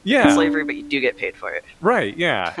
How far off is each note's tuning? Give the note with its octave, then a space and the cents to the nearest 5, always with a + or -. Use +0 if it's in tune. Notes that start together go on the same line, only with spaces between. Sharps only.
D4 -10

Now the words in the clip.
yeah, It's slavery, but you do get paid for it. right. Yeah.